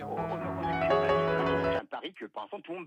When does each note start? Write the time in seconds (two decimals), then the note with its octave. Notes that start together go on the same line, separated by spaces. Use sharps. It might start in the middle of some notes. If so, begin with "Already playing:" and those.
Already playing: G#2
0.17 E3
0.41 F#2
0.63 E3 G#5
0.73 F#5
0.81 E5
0.90 F#2 G#4 C#5
1.09 G#4 C#5
1.15 E3
1.28 B4
1.39 F#2
1.46 B4
1.64 B4 E5